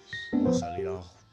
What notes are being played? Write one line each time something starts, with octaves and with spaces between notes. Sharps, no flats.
A#6
A3 B3 C4 D4
F3 B3 B4 C5
F5
G4